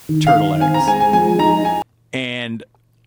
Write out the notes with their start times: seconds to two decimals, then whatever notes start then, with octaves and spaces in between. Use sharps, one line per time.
0.09 D#3
0.27 F5
0.35 D#3
0.61 C4 G#5
0.74 A#5
0.87 G#3 G#5
1.00 G#5
1.13 F3 G#5
1.39 D#4 A#5
1.65 G#5